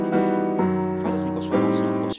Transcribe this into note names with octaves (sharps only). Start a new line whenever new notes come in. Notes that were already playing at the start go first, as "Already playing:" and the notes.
Already playing: E3 G3 B3 D#4 F#4
E3 G3 B3 D#4 F#4
F#2 D#3 F#3
F#2 D#3 F#3
A2 G3 C4 D#4 G4